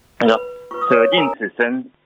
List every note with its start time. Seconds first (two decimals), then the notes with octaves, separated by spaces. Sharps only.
0.25 B4 B5
0.71 F4 B4 C#6
0.81 D#6
0.90 C#5 C#6
1.12 G#5
1.17 A#4 A#5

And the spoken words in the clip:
那个：“舍尽此身，